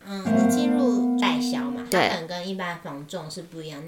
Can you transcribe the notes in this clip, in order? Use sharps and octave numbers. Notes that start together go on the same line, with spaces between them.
A3 B3 A#4 C5 F5 F#5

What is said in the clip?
嗯，你进入代销嘛，对跟一般房仲是不一样。